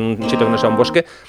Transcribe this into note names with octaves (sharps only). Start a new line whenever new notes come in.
D#3 A#3 C4 A#4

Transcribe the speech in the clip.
un sitio que no sea un bosque,